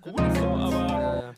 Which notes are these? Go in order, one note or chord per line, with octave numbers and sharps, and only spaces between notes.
D2 C3 F3 G#3 C4 D#4
C#4
D#4
D4